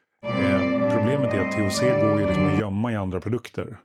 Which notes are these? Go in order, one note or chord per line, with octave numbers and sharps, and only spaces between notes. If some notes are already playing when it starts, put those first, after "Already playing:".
A#2 G3 C4 D5
A#2 G3 D4 D5
A2 G3 C4 D#5
D#2 D3 G3 D5
D#2 D3 F#3 D5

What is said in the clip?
Eh, problemet är att THC går ju liksom att gömma i andra produkter.